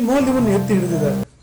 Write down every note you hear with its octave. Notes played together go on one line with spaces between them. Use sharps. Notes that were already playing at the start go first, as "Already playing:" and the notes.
F2
C3
G3
D#3
C2
G4